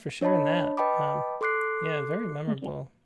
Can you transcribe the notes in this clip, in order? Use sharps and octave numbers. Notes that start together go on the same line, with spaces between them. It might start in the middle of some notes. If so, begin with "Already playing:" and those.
D4 C#5 D#5 A5 B5
B4 D#5 G5 A5 B5 D6
A4 C6 D6 F#6 C7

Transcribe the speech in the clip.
for sharing that. Um, yeah, very memorable.